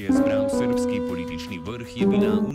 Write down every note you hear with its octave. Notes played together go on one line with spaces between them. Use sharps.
C4
C#4
B3
G3
G#3
A3